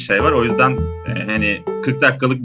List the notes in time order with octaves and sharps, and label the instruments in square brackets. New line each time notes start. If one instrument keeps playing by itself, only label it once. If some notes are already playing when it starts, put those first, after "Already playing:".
Already playing: [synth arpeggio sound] B2
[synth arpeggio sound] E2 [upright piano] A4
[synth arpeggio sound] G3 [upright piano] A4
[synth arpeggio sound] E2
B2
E2
[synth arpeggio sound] G3 [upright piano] A4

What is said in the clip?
şey var. O yüzden e, hani 40 dakikalık